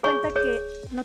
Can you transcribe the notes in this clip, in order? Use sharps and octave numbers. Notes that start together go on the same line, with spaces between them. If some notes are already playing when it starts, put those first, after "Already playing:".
G#4 C#5 G#5 C#6
G#4 C#5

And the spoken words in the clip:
cuenta que no